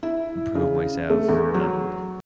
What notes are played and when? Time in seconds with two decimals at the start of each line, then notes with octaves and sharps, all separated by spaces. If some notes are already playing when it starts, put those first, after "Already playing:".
0.03 E4
0.55 C#3
1.10 A3
1.29 E2
1.54 F#3